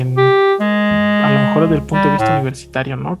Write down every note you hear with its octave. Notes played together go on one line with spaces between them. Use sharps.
G4
G#3
G3
A2